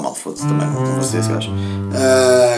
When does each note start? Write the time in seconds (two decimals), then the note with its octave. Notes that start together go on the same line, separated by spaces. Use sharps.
0.39 D3
0.75 C3
1.11 A2
1.46 G2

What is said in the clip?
mal, foda-se, também não, não vou ser esse gajo. Ah,